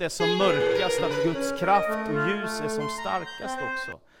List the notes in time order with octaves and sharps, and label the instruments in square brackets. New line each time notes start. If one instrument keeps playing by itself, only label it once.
[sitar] G#4
B3
A2
A#4
C#3
B4
[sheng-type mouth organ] C#4
A#4
D#5
A3
F4
A3
C6
A#5
G6
C4
C5